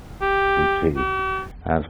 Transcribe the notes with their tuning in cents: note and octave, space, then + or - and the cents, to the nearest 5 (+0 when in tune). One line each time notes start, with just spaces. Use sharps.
G4 +5
G4 -45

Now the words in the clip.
کوچه ارز